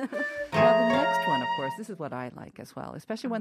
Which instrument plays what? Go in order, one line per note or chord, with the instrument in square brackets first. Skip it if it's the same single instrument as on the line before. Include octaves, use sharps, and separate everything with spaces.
[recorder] D5
[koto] F3 A3 G#4 [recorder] A#5
[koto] C#5 F5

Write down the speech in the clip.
now, the next one, of course, this is what I like as well, especially when